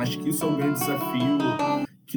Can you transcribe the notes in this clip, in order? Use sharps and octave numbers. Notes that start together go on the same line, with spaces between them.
D3 F#3 A3
D3 F#3 A3 E4
F4
D3 F#3 A3 F#4
E4
D3 F#3 A3 E4
D#4
C#3 E3 G#3 C4 D4